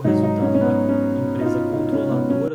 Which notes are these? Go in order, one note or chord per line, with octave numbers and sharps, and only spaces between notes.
G#2 F#3 D#4
D#4
C#4
C#4
B3
C#4
D#4
F4
D#4
C#4
B3
F#3 C#4